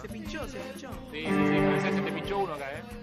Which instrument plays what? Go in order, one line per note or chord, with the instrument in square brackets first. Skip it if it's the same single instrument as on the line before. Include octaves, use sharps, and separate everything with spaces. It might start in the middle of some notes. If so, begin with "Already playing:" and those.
[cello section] D3 G3